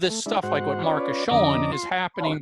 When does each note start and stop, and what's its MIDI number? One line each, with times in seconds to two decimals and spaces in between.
0.10 0.20 57
0.26 0.37 56
0.26 0.37 62
0.26 0.37 64
0.43 0.83 44
0.43 0.83 66
0.43 0.83 72
0.43 0.83 78
0.84 1.24 61
0.84 1.24 65
0.84 1.24 71
0.84 1.24 73
0.84 1.24 74
1.31 1.71 41
1.31 1.71 50
1.31 1.71 61
1.31 1.71 75
1.31 1.71 82
1.31 1.71 86
1.72 1.89 65
1.72 1.89 84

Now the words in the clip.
this stuff, like what Mark is showing, is oh, happening